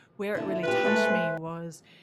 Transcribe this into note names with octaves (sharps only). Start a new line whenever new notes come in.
D3 E4
F4 G4 B4
G#3 A3 A4
C5 G#5